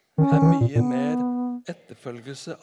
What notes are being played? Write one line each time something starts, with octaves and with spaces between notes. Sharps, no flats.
D#3 C#4
D#3
D#3
E3
A#2
A#2 B3